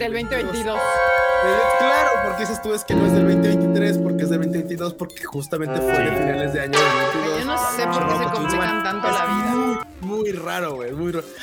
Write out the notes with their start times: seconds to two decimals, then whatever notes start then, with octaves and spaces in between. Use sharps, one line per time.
0.22 A4 F6
0.74 C5 C#5 F5 G5 B5 C#6
2.90 F3 A3 C#4 E4 A#4
5.66 C3
5.87 F#4
6.10 C#3
6.73 G4 A4 C#5
7.47 B3
7.78 F3
8.44 E4
9.02 B3
9.53 A4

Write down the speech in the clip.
Del 2022. Eh, Claro, porque dices tú es que no es del 2023, porque es del 2022, porque justamente fue Sí. de finales de año del 2022. Yo no sé por qué se complican tanto Es la vida. Muy, muy raro, güey, muy raro.